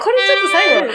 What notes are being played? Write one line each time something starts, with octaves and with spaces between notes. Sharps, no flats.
G4
D6
D5